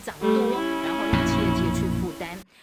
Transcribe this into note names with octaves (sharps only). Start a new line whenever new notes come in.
G3 A3
C#4 E4
A#1 F#2 B2